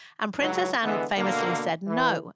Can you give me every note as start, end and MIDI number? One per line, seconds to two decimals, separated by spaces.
0.40 0.70 37
0.40 0.70 54
0.83 1.04 50
0.83 1.04 52
0.83 1.04 56
0.83 1.04 59
1.17 1.65 47
1.17 1.65 50
1.17 1.65 58
1.87 2.17 52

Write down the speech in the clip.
And Princess Anne famously said no.